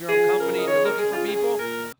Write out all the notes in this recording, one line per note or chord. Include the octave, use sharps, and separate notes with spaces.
F3 G#4
C#3 A#4
D#5
G#3 C#5
A#4
C#3 G#4
F4
G#3 G#4
A#2 A#4